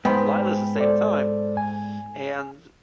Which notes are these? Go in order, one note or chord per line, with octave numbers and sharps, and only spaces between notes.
G#2 B3 C5 G5
A4 C5 D5
G#5